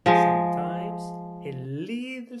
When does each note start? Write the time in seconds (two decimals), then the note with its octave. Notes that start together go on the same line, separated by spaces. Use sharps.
0.06 F3 G#3